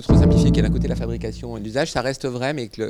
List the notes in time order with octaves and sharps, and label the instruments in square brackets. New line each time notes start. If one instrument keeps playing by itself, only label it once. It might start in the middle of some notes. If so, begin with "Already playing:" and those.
[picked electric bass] A#1 E2 A2 D3